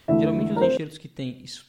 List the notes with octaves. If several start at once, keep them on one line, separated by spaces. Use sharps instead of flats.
E2 D3 A3 E4 E5
A#4
C4 C5